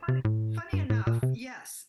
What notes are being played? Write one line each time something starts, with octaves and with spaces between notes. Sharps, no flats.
C3
A2
G2
A2
A#2
C3